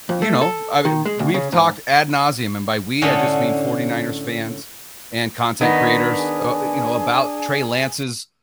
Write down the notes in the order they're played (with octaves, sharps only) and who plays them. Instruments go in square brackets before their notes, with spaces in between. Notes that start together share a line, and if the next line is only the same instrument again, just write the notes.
[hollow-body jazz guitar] F2
A3
A4
D#3
G#3
D2
C#3
G#2
[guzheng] A2 D3 C#4 A4 D#5 F#5
[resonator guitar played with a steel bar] D#3 B3 [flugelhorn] D4 [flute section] D#5 F#5 B5
[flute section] G#4 G#5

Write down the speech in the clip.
you know, I, we've talked ad nauseum, and by we, I just mean 49ers fans and content creators, uh, you know, about Trey Lance's